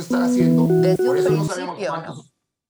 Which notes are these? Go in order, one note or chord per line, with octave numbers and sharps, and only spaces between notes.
B3
E3
F#4
F#4
D#3